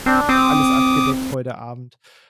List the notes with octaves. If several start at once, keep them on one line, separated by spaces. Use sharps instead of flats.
C4 D4
C4 D6 D#6